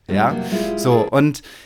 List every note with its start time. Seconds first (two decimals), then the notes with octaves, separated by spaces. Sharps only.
0.09 D#2 G3 D4 E4
0.28 C3 F#3 A#3
0.51 A#2 G3 G#3 E4 F4
0.90 E4 G#4 A#4 D5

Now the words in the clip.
Ja, so, und